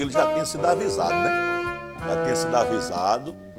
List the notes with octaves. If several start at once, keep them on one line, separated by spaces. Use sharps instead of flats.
D#4
G2
F4
E3
B3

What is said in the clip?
ele já tinha sido avisado, né? Já tinha sido avisado.